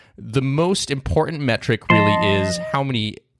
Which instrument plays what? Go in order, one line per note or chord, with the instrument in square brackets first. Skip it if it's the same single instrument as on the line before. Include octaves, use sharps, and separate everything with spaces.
[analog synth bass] F3 [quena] D#5 [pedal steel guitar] A5 C6